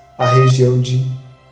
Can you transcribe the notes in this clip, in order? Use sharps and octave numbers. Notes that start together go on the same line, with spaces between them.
D#5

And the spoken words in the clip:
à região de